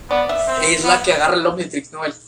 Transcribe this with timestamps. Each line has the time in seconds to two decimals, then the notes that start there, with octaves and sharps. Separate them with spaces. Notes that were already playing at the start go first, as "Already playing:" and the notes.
0.10 B3 D5
0.29 E5
0.47 C4
0.84 B3